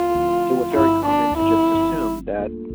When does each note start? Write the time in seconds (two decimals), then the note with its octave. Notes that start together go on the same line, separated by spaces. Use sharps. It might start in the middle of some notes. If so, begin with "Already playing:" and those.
Already playing: F4
0.73 E4
1.05 D4
1.37 E4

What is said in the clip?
it was very common to just assume that